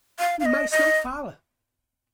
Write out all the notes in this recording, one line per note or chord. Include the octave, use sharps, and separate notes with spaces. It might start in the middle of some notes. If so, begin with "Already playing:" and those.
F5
F5
D#5
D#5